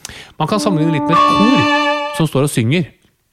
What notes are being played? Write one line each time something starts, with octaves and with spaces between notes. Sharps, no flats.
D4
D5 A5 C#6 D6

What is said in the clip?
Man kan sammenligne litt med et kor som står og synger.